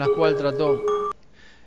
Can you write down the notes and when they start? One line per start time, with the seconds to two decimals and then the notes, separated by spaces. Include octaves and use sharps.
0.05 G#4
0.24 D5
0.67 G#4
0.88 D6